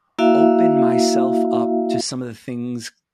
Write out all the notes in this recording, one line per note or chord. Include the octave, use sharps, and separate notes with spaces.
A#3 E4 F#4 E5 F5